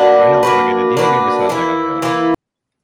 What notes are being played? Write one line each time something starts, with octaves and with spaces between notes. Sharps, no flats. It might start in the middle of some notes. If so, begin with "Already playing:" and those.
Already playing: A#3 D4 F#4 B4
A#3 D4 F#4 B4
A#3 D4 F#4 B4
E3 A#3 E4
E3 A#3 E4